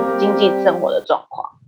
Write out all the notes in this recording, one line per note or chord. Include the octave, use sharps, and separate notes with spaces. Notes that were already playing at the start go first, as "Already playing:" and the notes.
Already playing: G3 A#3 C4 G4 A#4